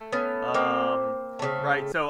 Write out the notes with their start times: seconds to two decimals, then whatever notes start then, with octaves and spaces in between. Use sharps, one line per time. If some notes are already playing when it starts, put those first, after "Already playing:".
Already playing: A3
0.13 B3 C#4
0.54 A#3 C4
1.39 C#3 F#3 A3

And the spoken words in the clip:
Um, right. So